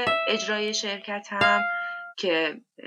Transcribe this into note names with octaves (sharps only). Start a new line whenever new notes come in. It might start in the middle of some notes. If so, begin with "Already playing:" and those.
E5
F5